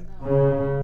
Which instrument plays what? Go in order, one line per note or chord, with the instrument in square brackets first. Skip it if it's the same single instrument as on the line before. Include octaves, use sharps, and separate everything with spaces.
[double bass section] C#3